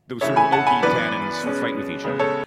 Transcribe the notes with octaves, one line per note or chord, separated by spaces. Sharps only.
C#3 E3 A3 C#5 E5
G#5 B5
F#5 A5
G#5 B5
F#2 E3 B3 B4 D5
B2 G#3 C#4
C#3 G#3 B3
A4 C#5